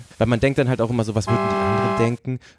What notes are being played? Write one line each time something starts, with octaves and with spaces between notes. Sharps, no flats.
G3 E5 G#5 C6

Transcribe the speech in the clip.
weil man denkt dann halt auch immer so, was würden die anderen denken?